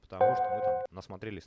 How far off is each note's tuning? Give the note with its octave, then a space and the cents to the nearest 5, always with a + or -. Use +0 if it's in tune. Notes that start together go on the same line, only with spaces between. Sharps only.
C5 +0 F#5 +0